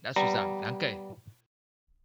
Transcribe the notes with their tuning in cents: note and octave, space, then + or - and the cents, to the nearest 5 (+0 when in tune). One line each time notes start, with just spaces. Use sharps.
G3 -15 B3 +0 A#5 -15